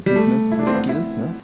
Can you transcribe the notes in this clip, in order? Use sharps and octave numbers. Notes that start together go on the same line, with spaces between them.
G3
A3
E4
D4
C4
B3
E4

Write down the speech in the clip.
Business äh, gilt. Ne?